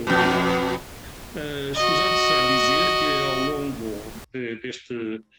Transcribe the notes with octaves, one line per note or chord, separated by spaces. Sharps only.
F2 B2
F#4 D#5